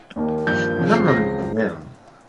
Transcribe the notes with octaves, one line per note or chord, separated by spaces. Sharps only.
D#2 D#3 A#3
G2 F3 A#3 G6
F2 C#3 F3 C4
C7
C#2 C#3 F3 A#6